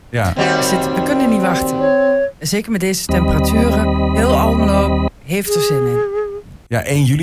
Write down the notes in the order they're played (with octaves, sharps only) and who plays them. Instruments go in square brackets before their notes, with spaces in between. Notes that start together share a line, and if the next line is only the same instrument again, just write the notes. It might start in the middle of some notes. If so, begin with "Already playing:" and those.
[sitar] D#2 G3 F#4 [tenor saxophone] C4
[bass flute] C#5
[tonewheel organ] D#2 G3 C4 D#5 B5
[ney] G#4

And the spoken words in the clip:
Ja, We, zitten, we kunnen niet wachten. En zeker met deze temperaturen. Heel Almelo heeft er zin in. Ja, 1 juli.